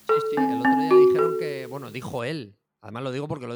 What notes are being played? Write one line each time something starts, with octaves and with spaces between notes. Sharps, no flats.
A4
C4
C4
F#4
A4